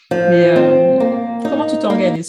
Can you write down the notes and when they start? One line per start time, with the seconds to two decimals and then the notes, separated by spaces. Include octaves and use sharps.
0.11 F3
0.56 C4
1.00 A#3
1.45 D#4
1.90 A#3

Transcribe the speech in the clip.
Mais euh, comment tu t'organises?